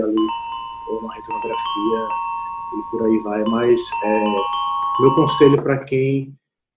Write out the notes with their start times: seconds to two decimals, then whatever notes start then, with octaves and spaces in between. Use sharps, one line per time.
0.17 C6
0.29 A#5
0.52 C6
1.31 A#5
1.42 A#5
1.53 C6
1.66 C#6
2.10 A#5
3.46 C6
3.92 A#5
4.04 G#5
4.15 A#5
4.26 C6
4.37 C#6
4.53 C#6
4.83 C#6
4.95 C6
5.06 A#5
5.18 C6
5.29 C6